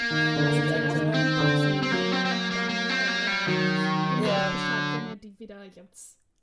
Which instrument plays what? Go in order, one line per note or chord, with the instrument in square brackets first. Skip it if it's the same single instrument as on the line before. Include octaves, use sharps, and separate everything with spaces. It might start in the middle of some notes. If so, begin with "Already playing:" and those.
Already playing: [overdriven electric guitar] A#3
[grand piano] D#3
D3
D#3
D3
D#3
[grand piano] D#3 [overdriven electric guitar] C4
[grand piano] D3
G3
[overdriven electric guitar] C4
[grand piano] F#3 [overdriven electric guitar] A#3
[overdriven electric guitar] C4
C4
A#3
A#3
A#3
C4
A#3
G3
[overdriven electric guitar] D#3 [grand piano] F#3
[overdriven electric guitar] D3